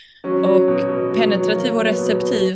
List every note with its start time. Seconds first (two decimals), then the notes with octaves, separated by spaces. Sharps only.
0.24 F#3 C#4
0.46 F#3
0.68 B2
0.89 B2
1.11 F#3
1.33 F#3
1.55 F#3 A#3
1.76 F#3
1.88 B3
1.98 B2
2.20 B2 B3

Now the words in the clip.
Och penetrativ och receptiv